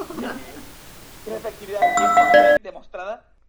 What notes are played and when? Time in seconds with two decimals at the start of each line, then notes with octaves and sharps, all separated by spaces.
1.82 F5
1.97 E6
2.17 F5
2.34 D5